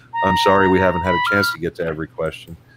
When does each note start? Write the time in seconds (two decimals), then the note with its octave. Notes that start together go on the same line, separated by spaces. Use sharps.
0.13 A#5
1.04 B5
1.27 F6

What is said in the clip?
I'm sorry we haven't had a chance to get to every question.